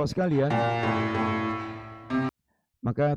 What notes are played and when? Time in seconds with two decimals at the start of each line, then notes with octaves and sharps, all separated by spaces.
0.50 A#2
0.83 A2
1.14 A2
2.10 C3